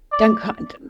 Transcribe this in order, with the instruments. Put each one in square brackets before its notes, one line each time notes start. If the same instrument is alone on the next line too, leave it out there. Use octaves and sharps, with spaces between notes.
[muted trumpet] D5